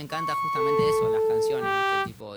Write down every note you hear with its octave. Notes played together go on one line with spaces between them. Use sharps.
C#6
A4
G4